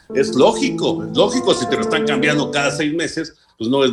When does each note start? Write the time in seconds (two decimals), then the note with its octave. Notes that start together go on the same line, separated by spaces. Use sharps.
0.10 A3
0.27 F3
0.45 A3
0.63 E3
0.81 E3
0.97 A2
1.15 B3
1.33 F4
1.50 F4
1.68 A3
1.86 A3
2.04 D3
2.21 B3
2.39 D3
2.57 D3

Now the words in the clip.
Es lógico, es lógico si te lo están cambiando cada seis meses, pues no es,